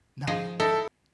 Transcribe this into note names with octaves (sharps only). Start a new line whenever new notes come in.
F3 D#4 G#4
D#4 E4 A4